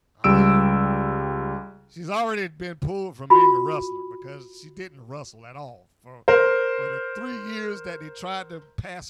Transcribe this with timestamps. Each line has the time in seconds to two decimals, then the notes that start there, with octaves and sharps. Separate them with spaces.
0.24 C#2 G3 E6 D7
3.30 F4 F#4 B5
6.28 A#4 C5